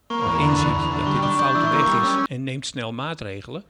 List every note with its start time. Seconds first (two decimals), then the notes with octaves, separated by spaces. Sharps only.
0.10 A#3 C#6
0.23 B5
0.26 E2
0.35 A#5
0.42 D3 B5
0.58 E2 B5
0.74 E2
0.82 B5
0.91 D3
1.06 G3 C#6
1.22 D4 C#6
1.39 D4 G6
1.55 E3 E6
1.67 C#6
1.71 A#3
1.80 D6
1.87 G3 E6
2.03 C#4 E6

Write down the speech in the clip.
eh, inziet dat dit een foute weg is en neemt snel maatregelen.